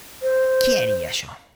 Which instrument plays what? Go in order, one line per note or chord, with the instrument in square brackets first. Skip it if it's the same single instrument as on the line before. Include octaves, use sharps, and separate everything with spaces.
[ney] C5